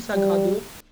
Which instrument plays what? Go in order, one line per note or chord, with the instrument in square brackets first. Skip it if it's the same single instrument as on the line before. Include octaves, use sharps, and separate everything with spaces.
[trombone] G3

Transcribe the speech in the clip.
Sagrado.